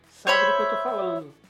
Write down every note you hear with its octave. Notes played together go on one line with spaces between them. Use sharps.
C5 C#5 E5 B5